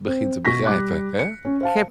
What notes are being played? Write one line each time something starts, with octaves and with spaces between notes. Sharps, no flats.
C4
B2 C#6 A#6 B6
G3 D6 F#6
C#7
C#4
C5 F5 A5